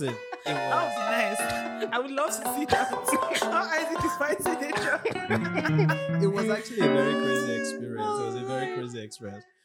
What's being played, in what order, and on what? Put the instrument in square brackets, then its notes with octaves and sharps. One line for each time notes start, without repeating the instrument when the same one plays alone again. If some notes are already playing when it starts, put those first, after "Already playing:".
[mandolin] B4
[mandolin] F4 A#4 F#5 [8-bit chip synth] D5 F5 G#5
[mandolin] E5 D#6
A#3 E4 F#4
[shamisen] A3
B3
G5
B4
C5
E5
A3
E4
F4
B3
G#3
[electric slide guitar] F#4
A2
F3
D#4
D#3
C#5
E3
A3
[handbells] A#3 C#4 D4 G4 C#5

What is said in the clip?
Listen, it That would be nice. I would love to see that. How Isaac is fighting nature. it was actually a very crazy experience. It was a very crazy experience.